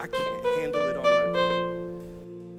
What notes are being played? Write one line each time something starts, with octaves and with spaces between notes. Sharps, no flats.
C5
B4
D5
D5
C5